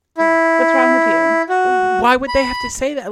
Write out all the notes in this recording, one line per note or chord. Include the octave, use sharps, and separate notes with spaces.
E4
F#4
B5